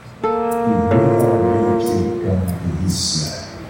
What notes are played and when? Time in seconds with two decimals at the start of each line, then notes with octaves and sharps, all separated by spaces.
0.24 A#3 A4
0.91 A2 F4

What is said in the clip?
que realmente é uma delícia